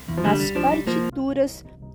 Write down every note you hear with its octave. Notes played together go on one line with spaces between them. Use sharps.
E2
F3
D3 G3
G3
F3 D4
G3
F3 A#3